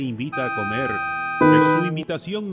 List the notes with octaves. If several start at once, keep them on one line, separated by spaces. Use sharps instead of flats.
G5 D#6
D#3 B4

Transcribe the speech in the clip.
invita a comer, pero su invitación